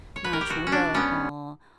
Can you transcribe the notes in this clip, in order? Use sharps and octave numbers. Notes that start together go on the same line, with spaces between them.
C#5
B4
A#4
G4
B2 F#4
C#4
D4
G3 B3 C#4